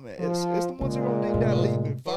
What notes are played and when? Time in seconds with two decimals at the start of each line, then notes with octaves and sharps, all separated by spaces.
0.19 F3
0.81 A#2 C#3 G#3
1.34 A2 C3